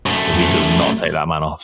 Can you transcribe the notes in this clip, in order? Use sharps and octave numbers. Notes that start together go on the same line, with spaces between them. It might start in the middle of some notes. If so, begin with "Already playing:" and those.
F#2 A3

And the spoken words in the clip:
because Yeah. he does not take that man off.